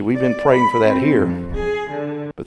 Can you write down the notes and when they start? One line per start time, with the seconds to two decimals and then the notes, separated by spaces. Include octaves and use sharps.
0.15 D5
0.51 B5
0.83 C4
1.17 F2
1.54 G#4
1.90 D3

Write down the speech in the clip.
We've been praying for that here. But